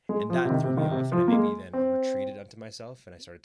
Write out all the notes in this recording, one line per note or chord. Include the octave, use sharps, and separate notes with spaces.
G#3
F3
C3
D#3
C3
D#3
C3
F3
A#3
G#3
C4